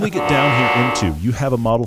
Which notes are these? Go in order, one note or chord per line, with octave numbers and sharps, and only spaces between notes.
G2 A#2 D3 F#3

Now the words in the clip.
we get down here into you have a Model